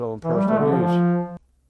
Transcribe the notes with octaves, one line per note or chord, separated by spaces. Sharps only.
E3
G3
A3
D3
F3
F3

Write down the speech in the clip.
own personal use,